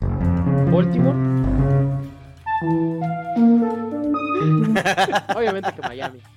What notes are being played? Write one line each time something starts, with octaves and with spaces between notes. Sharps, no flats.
F#1
F2
C#3
F3
C3
G1
C#3
A5
E3
F5
A#3
A4
D4
D#6
D#3
A3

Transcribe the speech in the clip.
Baltimore. Obviamente que Miami.